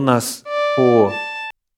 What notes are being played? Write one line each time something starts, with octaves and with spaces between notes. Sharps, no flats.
D5
A5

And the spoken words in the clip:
нас по